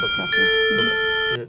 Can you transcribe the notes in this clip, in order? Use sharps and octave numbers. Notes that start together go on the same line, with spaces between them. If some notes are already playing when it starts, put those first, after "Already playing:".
Already playing: F6 D7
A4 A6
G7